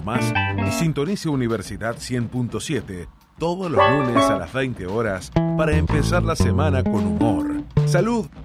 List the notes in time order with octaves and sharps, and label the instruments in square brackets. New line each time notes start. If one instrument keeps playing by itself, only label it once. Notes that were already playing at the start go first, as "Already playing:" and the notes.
[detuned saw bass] A#2 [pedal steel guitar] A3 D4
[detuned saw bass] G2 [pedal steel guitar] G5 A5 B5
[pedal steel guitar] A#3 C#4 E5
[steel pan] G4 C#5 D5 A5 B5 C#6
D6
C#4 E5 C#6
[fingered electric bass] E3
E2
A1
F#2
G#3
D4
D3